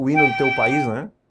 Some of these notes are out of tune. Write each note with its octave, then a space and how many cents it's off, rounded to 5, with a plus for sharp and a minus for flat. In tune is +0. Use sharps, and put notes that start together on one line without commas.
G5 -20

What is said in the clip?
o hino do teu país, né?